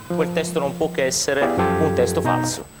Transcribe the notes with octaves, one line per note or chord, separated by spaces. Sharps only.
F3
B3 E4 G4 G#4 D5 F5
F#2 F3 F4 G4 A4 G#6
B2 D#4 A#5 G6